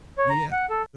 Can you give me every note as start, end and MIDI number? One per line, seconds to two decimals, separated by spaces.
0.18 0.29 73
0.30 0.44 82
0.52 0.66 78
0.70 0.82 69